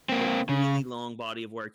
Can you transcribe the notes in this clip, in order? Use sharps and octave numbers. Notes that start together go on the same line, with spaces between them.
A#3 C4
C#3